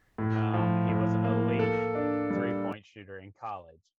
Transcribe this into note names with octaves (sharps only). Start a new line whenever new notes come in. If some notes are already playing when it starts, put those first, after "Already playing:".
A2
F3
A2
A#3
A4
D4
G3